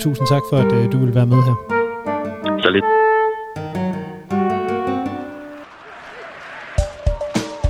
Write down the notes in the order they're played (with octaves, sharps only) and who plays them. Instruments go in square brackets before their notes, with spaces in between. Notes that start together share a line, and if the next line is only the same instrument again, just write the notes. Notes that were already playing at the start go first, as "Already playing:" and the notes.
Already playing: [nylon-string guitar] A3
[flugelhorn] C5
[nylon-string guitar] G3 [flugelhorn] A#4
[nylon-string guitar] A3 [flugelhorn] C5
[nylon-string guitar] A#3 [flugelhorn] A#4
[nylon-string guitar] A3 [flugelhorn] D4
[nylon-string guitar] A3
[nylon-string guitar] G3 [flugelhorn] D#4
[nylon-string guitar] A3
[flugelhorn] A4
[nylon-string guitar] D#3
F#3
D#3
[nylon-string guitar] G3 [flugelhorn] F#4
[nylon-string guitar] A3
A#3
C4
D4